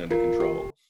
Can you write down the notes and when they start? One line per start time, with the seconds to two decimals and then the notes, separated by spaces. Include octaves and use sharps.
0.11 F4 A#4
0.40 G4